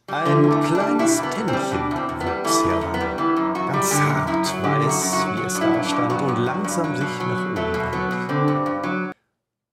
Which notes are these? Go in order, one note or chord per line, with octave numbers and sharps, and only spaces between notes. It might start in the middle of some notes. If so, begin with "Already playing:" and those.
G3
D3 A3
E2
A3
E2
D4
G3
B2 E4
E2
B3
E2
C4
G3
B2 D4
E2 C4
E2
B3
G3
E3 A3
F#2
A3
F#2
B3
G3
E3 B3
F#2
F#2 F#4
G3
D3 G4
F#2
F#2 E4
F#3
D3 G4
F#2
F#4
F#2
F#4
F#3
F#3 F#4
G2
E4
F#3
D4
G2
F#3 B3
G2
F#3
G2
F#3
B2
F#3
B2
F#3 A3
B2
F#3 B3
B2
D3 C4
G2
G2
F#3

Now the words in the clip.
Ein kleines Tännchen wuchs heran. Ganz zart war es, wie es da stand und langsam sich nach oben wand.